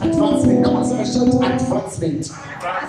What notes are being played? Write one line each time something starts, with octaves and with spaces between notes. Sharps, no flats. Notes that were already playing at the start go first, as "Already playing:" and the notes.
E4
D4
C4
C3 G#3 B3
B3
C4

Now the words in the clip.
advancement. Come on, somebody shout advancement.